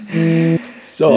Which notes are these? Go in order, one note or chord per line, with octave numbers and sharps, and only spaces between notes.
E3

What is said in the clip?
So.